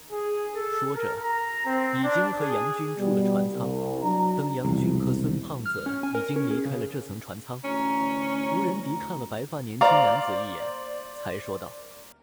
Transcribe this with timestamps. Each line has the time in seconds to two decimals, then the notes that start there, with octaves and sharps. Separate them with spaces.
0.11 G#4
0.55 A4
0.94 A#4
1.22 A#5
1.66 C4
2.03 D4
2.40 G#4
2.98 B2 G3
3.51 C2
4.02 F#3 D4 A#5
4.65 E1 C2
5.66 F6
5.86 C#4
6.03 G#5
6.15 A#4
6.36 C#4
6.51 G#4
6.65 C#3
7.64 A1 D2 C#4 A#5
9.81 C5 D5 F5 A#5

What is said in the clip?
说着，已经和杨军出了船舱。等杨军和孙胖子已经离开了这层船舱，吴仁迪看了白发年轻男子一眼，才说道